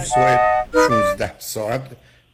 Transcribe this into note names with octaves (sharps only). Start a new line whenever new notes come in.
D#5 F#5 A5
D#4 B4 F6
D5 D6